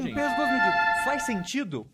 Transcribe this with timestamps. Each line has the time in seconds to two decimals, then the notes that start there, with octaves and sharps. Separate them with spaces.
0.17 F5 A5